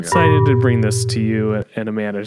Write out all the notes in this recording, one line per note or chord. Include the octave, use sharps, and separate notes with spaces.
G2 A#2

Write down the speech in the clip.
excited to bring this to you and Amanda.